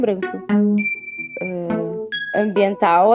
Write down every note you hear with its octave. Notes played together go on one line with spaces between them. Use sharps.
F#4
G#3
D7
A3
G#6
B4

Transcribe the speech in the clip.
branco. Ah, ambiental,